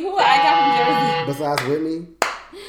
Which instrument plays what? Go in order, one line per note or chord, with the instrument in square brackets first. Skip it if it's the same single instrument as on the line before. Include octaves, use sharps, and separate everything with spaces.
[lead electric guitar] B4 G#5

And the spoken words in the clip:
Who I got from Jersey? Besides Whitney,